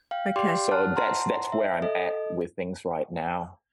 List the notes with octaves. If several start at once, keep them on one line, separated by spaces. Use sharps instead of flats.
F5 G5
G4 D5 F5 G5 C6 D6
F#5 A5 F6 F#6
F#5 A5 A#5 C6
E5
A4 D#5